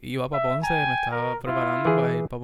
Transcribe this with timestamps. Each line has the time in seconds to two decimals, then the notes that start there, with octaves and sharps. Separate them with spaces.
0.32 E5
0.63 G5 G#5 A#5
1.10 A#4
1.47 E4 F4
1.85 E3 G#4